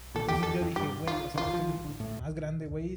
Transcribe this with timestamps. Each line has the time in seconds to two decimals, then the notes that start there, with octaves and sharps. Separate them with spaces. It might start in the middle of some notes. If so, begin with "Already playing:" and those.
0.15 A#2 A4
0.28 E2 G4
0.43 F2 A4
0.61 F2
0.76 G2 G4
1.07 F4
1.34 D3
1.38 E3 F4
1.53 F3
1.69 E3
1.84 D3
2.00 A2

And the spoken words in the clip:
Y entonces yo dije, güey, o sea, yo estoy pues, más grande, güey.